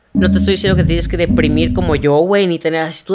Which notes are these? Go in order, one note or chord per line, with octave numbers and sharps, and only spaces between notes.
E2 G3 G#3 C#4
E2 G2 C#3
G#1
D1 F#2 G#3 B3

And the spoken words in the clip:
no te estoy diciendo que tienes que deprimir como yo, güey, ni tener así tu